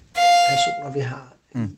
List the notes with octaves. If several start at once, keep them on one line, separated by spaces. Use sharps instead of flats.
F5